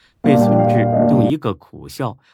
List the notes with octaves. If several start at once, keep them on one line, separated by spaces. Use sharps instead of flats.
A#2 G3 D4 F5
G5
F5
F5
A#2 G3 D4 D#5